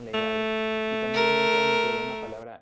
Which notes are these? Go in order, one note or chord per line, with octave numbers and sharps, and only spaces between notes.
A3
A#4